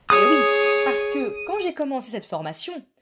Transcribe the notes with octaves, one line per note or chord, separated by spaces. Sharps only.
G#4 C#5 D#6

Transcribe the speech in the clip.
Mais oui, parce que quand j'ai commencé cette formation,